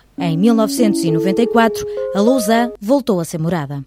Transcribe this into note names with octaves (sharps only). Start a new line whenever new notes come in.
C#4
C#4
E4
A4
G#4
G#4
C5
D#5
G#4